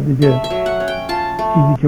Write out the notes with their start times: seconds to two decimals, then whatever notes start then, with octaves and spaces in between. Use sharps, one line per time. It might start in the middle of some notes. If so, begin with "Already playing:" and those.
0.22 A3 E5
0.44 E5
0.50 F#3
0.66 F#5
0.80 C#4
0.88 G5
1.09 F4 A5
1.39 A3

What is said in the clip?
دیگه چیزی که